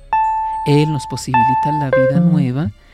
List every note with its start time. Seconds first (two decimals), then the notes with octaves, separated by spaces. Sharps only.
0.13 A5
1.34 A5
1.93 C5
2.15 F3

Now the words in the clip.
Él nos posibilita la vida nueva